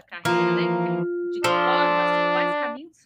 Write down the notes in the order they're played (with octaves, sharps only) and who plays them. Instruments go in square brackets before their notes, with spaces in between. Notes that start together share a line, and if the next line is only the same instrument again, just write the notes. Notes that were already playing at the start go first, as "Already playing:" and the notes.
[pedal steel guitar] E3 F3 [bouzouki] A#3 [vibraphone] F4
[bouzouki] F3 [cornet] D4 [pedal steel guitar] A4 C6